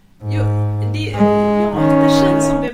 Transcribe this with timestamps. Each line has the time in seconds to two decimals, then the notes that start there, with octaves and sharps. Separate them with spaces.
0.24 G#2
1.15 G#3
1.78 D#3 C#4